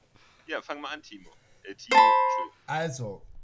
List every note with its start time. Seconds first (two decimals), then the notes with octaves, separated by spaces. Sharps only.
1.91 C5
1.94 A5
1.98 B5